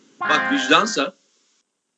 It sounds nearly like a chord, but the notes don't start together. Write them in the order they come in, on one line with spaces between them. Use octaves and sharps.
F4 G#3 C4